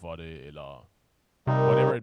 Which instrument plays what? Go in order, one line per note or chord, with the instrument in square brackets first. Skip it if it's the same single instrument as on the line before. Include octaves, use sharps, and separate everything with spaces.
[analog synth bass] C3 [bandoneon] G3 D#4 [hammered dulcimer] C4 F4 A#4